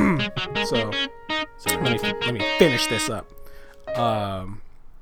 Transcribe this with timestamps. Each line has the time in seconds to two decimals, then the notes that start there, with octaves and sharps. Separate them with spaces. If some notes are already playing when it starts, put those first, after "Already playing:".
Already playing: C#5 D#5
0.19 G#3
0.38 F#3
0.46 G#4
0.55 G#3 A#4
0.75 A#3
0.92 C#4
1.30 D#4
1.66 D#4 G#4
1.74 A#4
1.81 A#3 G#4
2.03 G#3 A#4
2.22 A#3
2.40 D#4 C#5
3.87 D#5
3.98 C#5
4.07 D#5